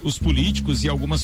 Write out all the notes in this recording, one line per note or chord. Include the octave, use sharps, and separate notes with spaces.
C#2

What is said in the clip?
os políticos e algumas